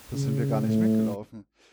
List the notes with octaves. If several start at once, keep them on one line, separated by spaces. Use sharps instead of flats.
C#3
A2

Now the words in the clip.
Da sind wir gar nicht mitgelaufen.